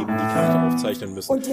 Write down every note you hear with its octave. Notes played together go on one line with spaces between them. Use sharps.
A2
E3 B3 E4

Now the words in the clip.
eben die Karte aufzeichnen müssen.